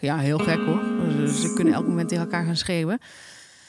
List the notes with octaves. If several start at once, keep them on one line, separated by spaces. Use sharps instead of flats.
G#3 A#3 C4